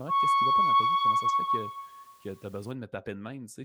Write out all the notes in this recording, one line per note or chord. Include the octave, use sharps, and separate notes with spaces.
C#6